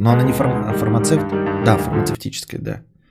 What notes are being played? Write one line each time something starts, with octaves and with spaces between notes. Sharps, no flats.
B2 G#3 B3
C#2
B2 G#3 B3
G#2
D#3 G3
G#2
D#3 G3
G2
D#3 G3
G2
D#3 G3
D2
D3 F3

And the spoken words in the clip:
Но она не фарм... а фармацевт? Да, фармацевтическая, да.